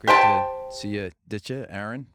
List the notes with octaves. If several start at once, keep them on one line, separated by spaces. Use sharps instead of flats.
G4 C5 G5 A5